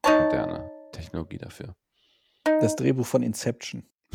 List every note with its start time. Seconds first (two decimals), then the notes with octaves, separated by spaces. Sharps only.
0.04 D#4 C#5 A5
2.46 D#4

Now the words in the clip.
moderne Technologie dafür. Das Drehbuch von Inception.